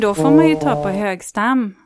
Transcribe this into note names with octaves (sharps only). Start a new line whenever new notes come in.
D#3
D3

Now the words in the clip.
då får man ju ta på högstam.